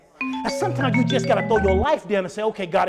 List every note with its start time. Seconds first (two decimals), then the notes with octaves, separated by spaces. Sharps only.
0.21 C4
0.33 A5
0.49 C#5
0.61 B2
0.81 E3
0.94 A#3
1.10 G4
1.24 C#5
1.40 G#3
1.56 D#2
1.68 A#3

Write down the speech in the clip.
At some time, you just got to throw your life down and say, okay, God,